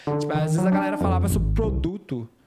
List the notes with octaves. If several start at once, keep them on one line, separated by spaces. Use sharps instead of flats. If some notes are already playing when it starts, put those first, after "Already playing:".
D3
D#3
F#3
D4
F2
G#1
C2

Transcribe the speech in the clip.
Tipo, às vezes a galera falava sobre produto.